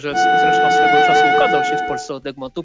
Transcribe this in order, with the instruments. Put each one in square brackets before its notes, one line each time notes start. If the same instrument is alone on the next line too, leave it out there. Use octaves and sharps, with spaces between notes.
[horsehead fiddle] A4 F#5